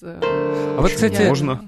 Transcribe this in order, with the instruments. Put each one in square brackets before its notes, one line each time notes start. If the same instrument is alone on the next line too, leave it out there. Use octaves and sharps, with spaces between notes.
[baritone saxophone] D3 [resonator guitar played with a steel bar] A3 C5 [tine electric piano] A#4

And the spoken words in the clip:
э, А вот, кстати, Можно.